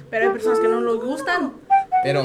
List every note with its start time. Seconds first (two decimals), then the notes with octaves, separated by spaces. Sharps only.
0.21 G4
0.42 A4
1.70 G5
1.92 F#5